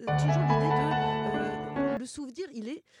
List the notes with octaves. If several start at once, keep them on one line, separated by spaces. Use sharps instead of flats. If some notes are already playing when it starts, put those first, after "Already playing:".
D2 D5 F#5
E5 G#5
A3 G#5 B5
F#5 A5
A3 F#5 A5
D4
C#4